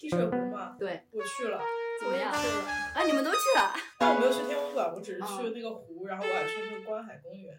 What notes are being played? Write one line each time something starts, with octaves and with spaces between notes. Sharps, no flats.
F3
B3
C#5
A#4
A#4
D4
G#5
D#5
D#6
B3 G#4 B4 C#5 E5 F5
A4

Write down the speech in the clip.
滴水湖嘛，对，我去了，怎么样去了，啊？你们都去了？但我没有去天文馆，我只是去哦了那个湖，然后我还去了那个观海公园。